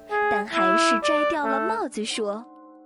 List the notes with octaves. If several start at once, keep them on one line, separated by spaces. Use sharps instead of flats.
G#4
E4
D5
A3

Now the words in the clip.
但还是摘掉了帽子，说